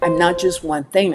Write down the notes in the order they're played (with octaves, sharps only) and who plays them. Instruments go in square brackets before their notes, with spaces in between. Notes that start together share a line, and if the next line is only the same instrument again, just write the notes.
[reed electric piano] C5